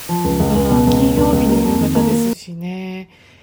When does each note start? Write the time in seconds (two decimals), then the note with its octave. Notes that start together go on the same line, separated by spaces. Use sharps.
0.09 F3
0.24 C#2
0.40 C#2
0.55 C#2
0.71 B2
0.87 C#2
1.02 B2
1.17 C#2
1.33 C#2
1.49 A#3
1.64 F2
1.79 D#3
1.95 A#3
2.11 A#3